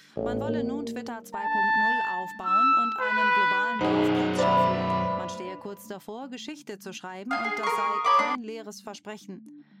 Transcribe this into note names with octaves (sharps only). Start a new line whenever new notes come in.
A1
A#3
A5
E6
B4
F#2 B2 F#3 D#4 G#4 C5
B4 C5 D5 E5 B5
F5 G#5 C6 D#6
G#4
A#4 C#6
C#5 B5 D6
D4